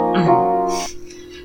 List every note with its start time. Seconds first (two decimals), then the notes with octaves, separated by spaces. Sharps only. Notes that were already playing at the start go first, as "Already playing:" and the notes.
Already playing: F3 A#3 C#4 D#4 G#5
0.26 F#3 C#4 F4